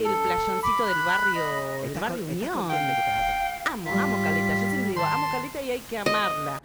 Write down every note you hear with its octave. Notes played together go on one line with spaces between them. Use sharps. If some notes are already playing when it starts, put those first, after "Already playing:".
A4
B5 D6
F#6
D#5
F5 G5
G#2 G3 F4 B6
D#3 A5 C6
D#5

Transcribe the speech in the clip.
el playoncito del barrio, del barrio con- estás Unión. contenta que estás acá. Amo, amo Caleta. Yo siempre digo, amo Caleta y hay que amarla.